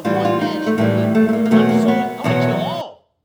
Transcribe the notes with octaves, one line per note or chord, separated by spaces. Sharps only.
A2 E3 G3 F4
F#4
F4
D#4
A3
A2 E3 G3 A#3
A3
A3
A#3
A#3
E2 B2 F#3 A3
A#3
B3
E2 B2 F#3